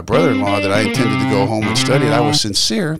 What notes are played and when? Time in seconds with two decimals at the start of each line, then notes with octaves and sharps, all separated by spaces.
0.14 A#3
0.18 C4
0.47 D4
0.76 C4
0.85 A#3
0.95 C3
1.62 A2
1.76 C3
1.91 D3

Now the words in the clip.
brother-in-law that I intended to go home and study it, I was sincere.